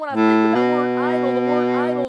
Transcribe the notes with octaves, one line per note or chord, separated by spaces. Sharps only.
A2
B2